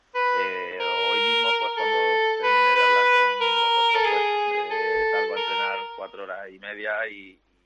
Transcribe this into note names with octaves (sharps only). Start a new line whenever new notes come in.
B4
A#4
A4
B4
B4
A#4
A4
G#4
A4
A#4